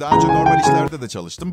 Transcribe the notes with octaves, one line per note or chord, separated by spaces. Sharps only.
C#2 C#3 E3 A#5
G#5
G5
C#3 E3 G#5